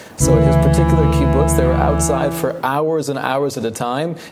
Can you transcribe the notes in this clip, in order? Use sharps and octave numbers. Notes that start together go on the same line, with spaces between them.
D2 C#3 E3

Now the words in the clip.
So at his particular kibbutz, they were outside for hours and hours at a time,